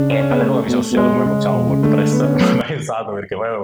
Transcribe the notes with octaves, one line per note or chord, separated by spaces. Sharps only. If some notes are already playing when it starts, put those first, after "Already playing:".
Already playing: C#3 D4
C#4
C#4
B3
A3
B2
B2
G#3
B2
C#3 G#3
B2
C#3
D3 A3
B3
C#4
B3
F#3 A3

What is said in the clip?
e all'epoca mi sono studiato come funzionava WordPress, non ho mai usato perché poi avevo